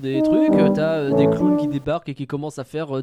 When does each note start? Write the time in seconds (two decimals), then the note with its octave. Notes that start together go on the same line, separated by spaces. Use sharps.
0.15 D#4
0.46 D#3 G3 B3 D4
1.09 A2 E3 A3 C#4
1.40 D4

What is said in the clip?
des trucs, euh, t'as euh, des clowns qui débarquent et qui commencent à faire euh,